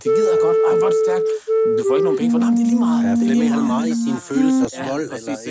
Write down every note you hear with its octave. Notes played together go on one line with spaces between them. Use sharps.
A4
A4
G4
A#3
C4